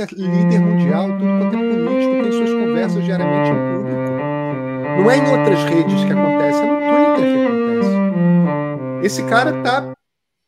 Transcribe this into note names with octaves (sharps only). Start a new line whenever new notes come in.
F3
G3
G3
A#3
C4
A#3
F3
D3
C3
C3
D3
C3
D3
G3
D4
D4
C4
A#3
G3
F3
D3
C3
C3